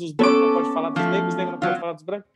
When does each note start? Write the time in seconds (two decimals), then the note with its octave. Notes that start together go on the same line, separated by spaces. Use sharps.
0.19 B3 C#4 A4 D6
0.96 F3 A3
1.62 F#3 F4